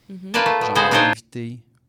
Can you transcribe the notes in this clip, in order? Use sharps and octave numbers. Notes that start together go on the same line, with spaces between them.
A#3 F4 B4 D5 F5 A5
A3
B2
C#3 G#3 B3 F#4 C5
C4 D4 D#4 F4 C5 C#5